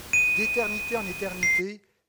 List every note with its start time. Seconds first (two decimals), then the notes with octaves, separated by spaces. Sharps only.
0.13 D#7
1.43 C7